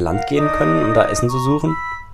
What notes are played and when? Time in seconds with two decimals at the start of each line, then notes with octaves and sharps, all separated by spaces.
0.08 A#4 F5 F#5
0.36 D4 D#4 D#6
1.28 A#5 C#6
1.66 B5 E6